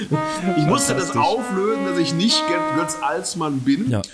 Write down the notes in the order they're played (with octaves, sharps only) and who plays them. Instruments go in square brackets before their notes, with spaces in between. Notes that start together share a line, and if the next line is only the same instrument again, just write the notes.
[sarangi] D#4
F4
C#4
B3
C#4
D#4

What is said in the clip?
Ich musste das auflösen, dass ich nicht Götz Alsmann bin. Ja.